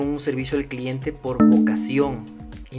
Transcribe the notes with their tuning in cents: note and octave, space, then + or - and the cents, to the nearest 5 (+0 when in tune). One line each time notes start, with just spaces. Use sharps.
A3 +0 D4 +40